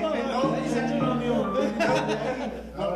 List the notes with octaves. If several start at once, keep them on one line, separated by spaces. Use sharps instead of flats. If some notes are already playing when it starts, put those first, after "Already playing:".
Already playing: G#3
A#3
D#3
A#3
D3 D#6
C4
D6
G#3
D3 A#5